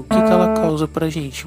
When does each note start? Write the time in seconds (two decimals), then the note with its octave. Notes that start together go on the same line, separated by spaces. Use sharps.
0.11 A3